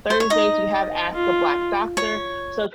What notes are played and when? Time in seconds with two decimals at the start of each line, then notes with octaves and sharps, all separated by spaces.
0.10 C5
0.20 C#5
0.30 D#4 D#5
1.13 F4
1.97 C#5